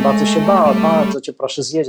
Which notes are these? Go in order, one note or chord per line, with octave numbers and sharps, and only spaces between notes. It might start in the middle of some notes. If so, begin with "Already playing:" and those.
Already playing: G#3 A3
G3 A3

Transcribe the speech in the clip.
bardzo się bała, bardzo cię proszę zjeść.